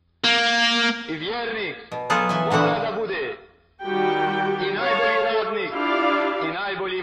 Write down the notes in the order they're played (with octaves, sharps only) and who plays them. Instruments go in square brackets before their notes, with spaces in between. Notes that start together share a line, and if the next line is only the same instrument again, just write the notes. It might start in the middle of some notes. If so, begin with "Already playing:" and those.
[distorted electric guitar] A#3
[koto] B2
F#3 B3 F4 G#4 A4
E3 E5 G#5
A#2 D3 E3 F#4 F#5
[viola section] D#3 G3 F#4 G4 G5
C#5 F5 A5
A4
D4 E4 F4 G4 D5 F5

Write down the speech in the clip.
I vjernik mora da bude i najbolji radnik i najbolji